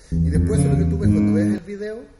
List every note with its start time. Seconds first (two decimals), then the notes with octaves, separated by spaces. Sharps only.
0.12 E2
0.34 F2
0.54 C#3
0.71 E2
1.03 G#2